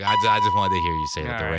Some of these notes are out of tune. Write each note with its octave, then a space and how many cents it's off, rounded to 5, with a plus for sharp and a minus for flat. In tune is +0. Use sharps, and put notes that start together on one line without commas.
B5 -10